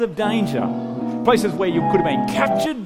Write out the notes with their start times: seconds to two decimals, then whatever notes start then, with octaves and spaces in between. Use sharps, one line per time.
0.20 C#3 G3 A#3 E4 G5
0.57 B2 A#3 C#4 E4
0.95 B2 A#3 D#4
1.33 B2 G3 B3 D#4
1.70 C#3 G#3 B3 E4 A#5
1.81 G#5
1.91 A#5
2.08 B2 G#3 C#4
2.35 E5
2.46 E3 G3 G5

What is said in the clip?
of danger. Places where you could have been captured